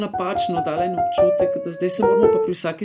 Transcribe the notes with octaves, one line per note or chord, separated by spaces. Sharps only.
F#5
F5
F#5
F5
F5
D5
C#5
A#4
A4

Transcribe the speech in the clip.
napačno dala en občutek, da zdaj se moramo pa pri vsaki